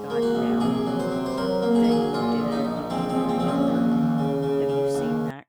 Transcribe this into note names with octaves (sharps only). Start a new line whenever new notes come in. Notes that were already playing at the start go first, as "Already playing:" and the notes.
Already playing: G#2
A#3
F#4
A#1
C3 G#4
F#3
C5
C3
C5
F#3 A#4
A#3
G#4
A#4
F#3 G#4
A#1 F4
A#1
D#4
A#1
G#3 C4
C4
A#1
C4
A#1 C4
C#4
D#2
D#2
C#3
C#3
C#3
D#2